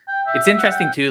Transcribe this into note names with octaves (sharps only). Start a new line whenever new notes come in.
G5
E5
E5
F#5
G5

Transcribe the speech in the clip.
it's interesting too